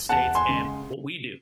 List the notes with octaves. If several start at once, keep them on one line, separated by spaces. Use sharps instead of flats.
E2 F#5 A5
G#5 C6
C#3 G#3